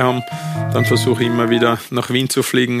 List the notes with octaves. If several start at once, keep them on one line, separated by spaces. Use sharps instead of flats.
F5
D#3
A2
B6
A#3
E4
G#5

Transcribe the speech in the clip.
haben, dann versuche ich immer wieder nach Wien zu fliegen.